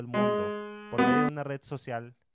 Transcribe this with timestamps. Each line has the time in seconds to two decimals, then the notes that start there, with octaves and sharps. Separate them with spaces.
0.14 G#3
0.98 B3